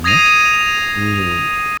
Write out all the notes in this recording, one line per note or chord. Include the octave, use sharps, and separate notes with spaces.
D#6 G#6 A#6 C7 D#7 F7